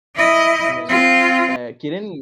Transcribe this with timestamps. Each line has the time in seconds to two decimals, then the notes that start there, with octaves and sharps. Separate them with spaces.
0.16 E4 D#5
0.89 C4 F4